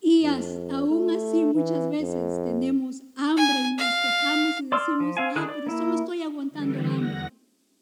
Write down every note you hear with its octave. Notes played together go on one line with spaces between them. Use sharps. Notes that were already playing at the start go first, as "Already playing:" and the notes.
F2
A3
E3
F2
G#5
F5
D5 C6 E6 F6
F3
C4 F5 G#5
D3 D#3 D4 G#4 F#6
D5
A#3 E4
D3 E3 G3
E2 F#5 A#6